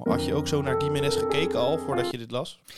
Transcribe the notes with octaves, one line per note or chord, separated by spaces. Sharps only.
F2 D3 F3 A#4
A4
A4
A#4
A4
G#4
F4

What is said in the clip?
Had je ook zo naar Gimenez gekeken al voordat je dit las?